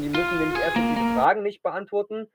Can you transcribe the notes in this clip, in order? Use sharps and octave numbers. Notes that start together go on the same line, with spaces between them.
F4
G#4
A#3
A#3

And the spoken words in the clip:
Die müssen nämlich erstens diese Fragen nicht beantworten.